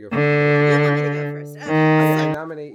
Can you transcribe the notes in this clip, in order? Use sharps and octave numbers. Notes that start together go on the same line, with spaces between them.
D3
D#3